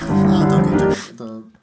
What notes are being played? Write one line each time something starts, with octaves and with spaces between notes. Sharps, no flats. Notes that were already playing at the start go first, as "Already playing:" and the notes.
Already playing: A1
G2 D3 G3
A1
G2 D3 G3
F2
D#3 A#3 D4 G4